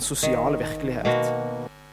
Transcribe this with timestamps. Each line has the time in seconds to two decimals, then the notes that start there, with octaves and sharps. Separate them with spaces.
0.23 D#3
1.05 B2 A#3 F#4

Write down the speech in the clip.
sosiale virkelighet.